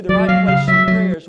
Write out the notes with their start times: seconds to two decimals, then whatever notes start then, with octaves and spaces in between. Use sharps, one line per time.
0.09 F#3 D5
0.29 F#3 F5
0.48 C#3 F5
0.68 F#3 E5
0.88 F#3